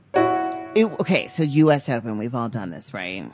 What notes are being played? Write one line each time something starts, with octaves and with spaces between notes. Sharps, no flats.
E4 F#4 C#5